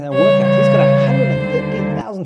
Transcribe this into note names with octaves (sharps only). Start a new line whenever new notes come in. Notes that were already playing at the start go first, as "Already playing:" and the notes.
C#3 E3 G3 C#5
C#5
C5
D#2 D3 G3